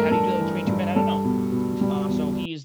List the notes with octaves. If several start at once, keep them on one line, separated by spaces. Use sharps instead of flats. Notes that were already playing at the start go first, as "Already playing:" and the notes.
Already playing: G2 A3 A#4
G2 A4
E3
G2
G3 A4
B2
B2
G3
E2